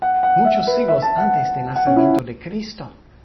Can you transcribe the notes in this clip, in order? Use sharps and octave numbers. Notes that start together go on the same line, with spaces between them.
F#5
F#5
E5
B4
E5
A5
F#5
F#5
C#4
E4